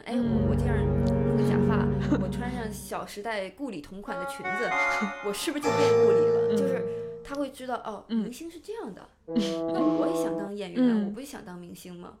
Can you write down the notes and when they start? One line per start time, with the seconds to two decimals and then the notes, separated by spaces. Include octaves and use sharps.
0.19 F#1 B1 C#3 G3 A#3
4.07 C#4
4.44 F#4 F#5
4.71 C#4 D4 F5 C6 D#6
5.63 A1 A2 A#3 A4 G#5 D6
9.28 E3
9.81 D#4